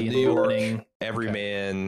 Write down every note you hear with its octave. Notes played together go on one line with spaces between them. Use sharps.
G4
E4
C5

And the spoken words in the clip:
in New the York opening. Everyman.